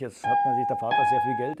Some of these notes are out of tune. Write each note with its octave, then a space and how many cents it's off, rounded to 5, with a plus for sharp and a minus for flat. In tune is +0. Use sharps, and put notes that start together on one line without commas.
G#5 -40
G#5 +10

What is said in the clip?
Jetzt hat natürlich der Vater sehr viel Geld.